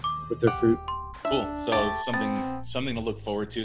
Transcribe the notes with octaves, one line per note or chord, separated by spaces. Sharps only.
D6
G4 F#5
C6
D4 E5
A3 G4 A5
B3 C4 A6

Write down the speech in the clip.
with their fruit. Cool. So something something to look forward to.